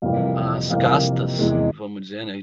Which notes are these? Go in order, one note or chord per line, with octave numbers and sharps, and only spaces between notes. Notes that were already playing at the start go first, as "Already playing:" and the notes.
F2 C3 E3 G3 A#3 F5
F2 C3 E3 G3 A#3 F5
E2 C3 E3 G#3